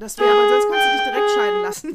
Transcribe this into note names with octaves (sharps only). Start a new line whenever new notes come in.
G#4
G5
G#4